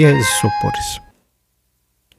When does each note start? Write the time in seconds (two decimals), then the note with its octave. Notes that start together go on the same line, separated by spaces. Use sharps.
0.02 C5
0.12 A#5
0.22 C5
0.31 G#5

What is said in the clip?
Jēzus upuris.